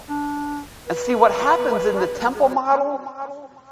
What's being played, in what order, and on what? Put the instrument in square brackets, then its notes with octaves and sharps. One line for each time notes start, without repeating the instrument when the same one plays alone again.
[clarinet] D4
B4